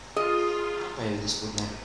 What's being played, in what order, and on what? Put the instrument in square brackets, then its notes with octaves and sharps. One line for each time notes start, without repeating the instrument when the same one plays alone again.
[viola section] F4 [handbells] G#4 [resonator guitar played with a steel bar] D#5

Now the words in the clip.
apa ya disebutnya?